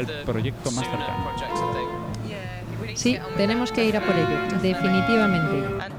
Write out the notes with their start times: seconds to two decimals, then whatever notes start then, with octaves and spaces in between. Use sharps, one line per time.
0.77 B3 A#4
1.49 F4 A4 B4 B5
3.19 A4
3.98 F4 F#4
4.73 C#4 F5
5.45 G3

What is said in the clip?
el proyecto más cercano. Sí, tenemos que ir a por ello, definitivamente.